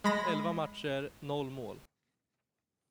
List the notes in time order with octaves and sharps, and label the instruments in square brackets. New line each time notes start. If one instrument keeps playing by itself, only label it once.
[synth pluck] G#3 B5 A#6